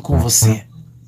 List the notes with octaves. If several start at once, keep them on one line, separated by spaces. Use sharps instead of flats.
E2
A2